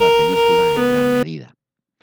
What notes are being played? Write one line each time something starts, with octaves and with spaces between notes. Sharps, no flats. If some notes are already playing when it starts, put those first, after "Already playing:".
Already playing: A#4
A#4
B3